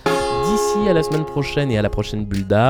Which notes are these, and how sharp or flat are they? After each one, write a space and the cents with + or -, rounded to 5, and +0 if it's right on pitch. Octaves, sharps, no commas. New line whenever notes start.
C#4 -40 F4 +0 G#4 +0